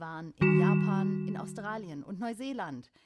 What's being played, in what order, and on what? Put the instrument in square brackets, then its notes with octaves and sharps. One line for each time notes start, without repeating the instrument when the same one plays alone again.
[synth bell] D#3 G3 F#4 E7